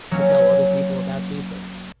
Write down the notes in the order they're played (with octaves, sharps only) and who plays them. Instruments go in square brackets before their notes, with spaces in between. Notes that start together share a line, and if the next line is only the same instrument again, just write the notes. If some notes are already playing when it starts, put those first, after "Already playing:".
[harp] F#3 A#3 C#4